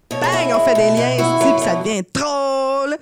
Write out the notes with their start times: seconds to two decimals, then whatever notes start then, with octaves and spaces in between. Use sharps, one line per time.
0.11 B2 C#5
0.24 G#4
0.32 E4 F#4
0.54 G#3
0.75 B2
0.97 B2
1.18 E4 F#4
1.41 F#3
1.62 B2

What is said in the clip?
Bang, on fait des liens, puis ça devient drôle.